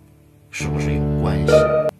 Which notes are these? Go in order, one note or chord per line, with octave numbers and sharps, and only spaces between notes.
D2
A#4 D5 D#5